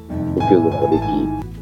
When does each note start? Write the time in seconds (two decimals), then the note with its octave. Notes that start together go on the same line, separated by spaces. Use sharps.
0.09 F2 C3 D#3
0.40 A2 E3 G#5
0.71 A2 E3 G#5
0.82 G#5
0.92 A5
1.02 G#2 D#3 G#5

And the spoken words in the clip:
ゴキウグマができ、